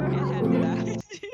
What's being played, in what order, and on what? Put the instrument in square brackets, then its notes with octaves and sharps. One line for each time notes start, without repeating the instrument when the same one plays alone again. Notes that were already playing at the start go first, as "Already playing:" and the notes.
Already playing: [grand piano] C#2 C#3 F#3 C4 F4
A#2 F3 A3 C4